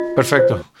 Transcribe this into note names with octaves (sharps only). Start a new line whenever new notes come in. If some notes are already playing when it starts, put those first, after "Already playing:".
Already playing: F4 D#5
C5